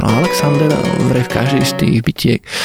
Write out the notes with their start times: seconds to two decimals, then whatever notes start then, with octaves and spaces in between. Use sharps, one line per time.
0.08 F#3 A#4
0.24 F#3 B4
0.39 G#2
0.54 F#3
0.69 F#3 A#4
0.85 F#3
1.00 F#3
1.15 F#3
1.30 F#3
1.46 C#3
1.61 F#3